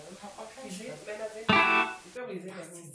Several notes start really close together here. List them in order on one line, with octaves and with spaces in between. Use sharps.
A3 G4 E4 A4 F#4